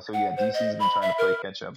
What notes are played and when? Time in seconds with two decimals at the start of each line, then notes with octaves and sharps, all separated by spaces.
0.13 F#5
0.37 C5
0.54 D#5
0.80 B5
1.02 E5
1.18 A#4